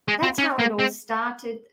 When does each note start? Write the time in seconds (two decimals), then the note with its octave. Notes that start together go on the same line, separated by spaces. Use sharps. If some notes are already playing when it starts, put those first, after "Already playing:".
0.08 G#3
0.23 C4
0.38 C#4
0.59 A#3
0.79 C4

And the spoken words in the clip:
that's how it all started.